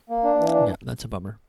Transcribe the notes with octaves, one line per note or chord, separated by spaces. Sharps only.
A#3
D4
E3
D4